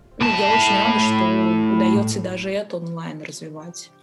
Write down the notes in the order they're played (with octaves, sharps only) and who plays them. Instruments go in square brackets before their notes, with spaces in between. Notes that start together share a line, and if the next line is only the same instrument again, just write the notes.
[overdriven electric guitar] A2 A5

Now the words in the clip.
ну, я очень рада, что удается даже это онлайн развивать.